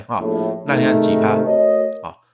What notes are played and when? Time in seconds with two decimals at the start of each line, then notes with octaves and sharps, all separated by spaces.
0.19 A#1 A2
0.68 G#2 C3 D#3 A3
1.47 A3 F#4 A#4 C#5 D#5